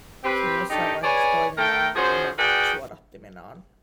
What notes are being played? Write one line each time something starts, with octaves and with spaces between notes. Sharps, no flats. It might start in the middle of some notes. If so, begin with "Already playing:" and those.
C4 G4 B4
A3 D4 D#4 G4
G#4 B4 C#5 D5 G#5
A3 A#4 G5
F3 C#4 F#4 G#4 C5
F#4 G#4 A#4 B4 D5 G5